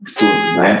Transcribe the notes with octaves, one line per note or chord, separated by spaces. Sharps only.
G#4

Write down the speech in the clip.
tudo, não é?